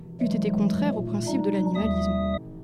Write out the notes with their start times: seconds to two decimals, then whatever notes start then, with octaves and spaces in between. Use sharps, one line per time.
0.21 E3 F#3 G#3 A3
0.94 A#2 A3
1.27 G3 D4 D#4
1.75 D#2 G3 E5 D#6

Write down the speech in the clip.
eût été contraire au principe de l'animalisme.